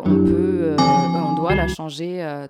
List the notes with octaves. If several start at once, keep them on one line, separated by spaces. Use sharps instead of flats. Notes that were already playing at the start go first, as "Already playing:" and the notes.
F#2 F#3 A#3 C4 D4 E4 G4
C#3 E3 F3 C4 G#5 D6
C#2 D#3 G3 F#4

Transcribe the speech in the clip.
on peut, on doit la changer